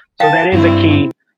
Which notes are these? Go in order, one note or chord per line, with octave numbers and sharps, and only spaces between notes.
F5 G5 A5
G2 C4 E4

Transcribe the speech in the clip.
so that is a key.